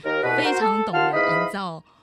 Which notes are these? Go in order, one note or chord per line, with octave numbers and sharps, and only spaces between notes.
D#2 A#4
C2 B2 B4
F#4 A#4 C5
A4
D#2 F4 F#5 A5 C6 F6
G#2 E3 D#5 F5 B5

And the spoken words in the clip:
非常懂得营造。